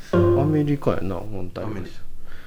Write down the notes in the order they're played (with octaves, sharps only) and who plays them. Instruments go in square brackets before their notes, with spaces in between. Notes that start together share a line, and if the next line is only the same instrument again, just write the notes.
[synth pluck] G2 F3 F4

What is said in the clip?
アメリカやなオンタリオ州。